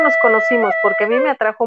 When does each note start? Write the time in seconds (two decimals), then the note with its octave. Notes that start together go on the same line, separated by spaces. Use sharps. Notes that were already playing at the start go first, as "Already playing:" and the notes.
Already playing: E5
0.63 F#5
0.70 E5
1.10 D5
1.18 C5